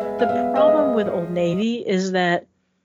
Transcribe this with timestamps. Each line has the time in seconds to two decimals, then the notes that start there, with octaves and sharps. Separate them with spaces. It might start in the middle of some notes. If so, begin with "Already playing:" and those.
Already playing: G#3 B3 E5
0.19 F5
0.29 B3 E5
0.55 D#5
0.67 G#3 E5
1.06 F3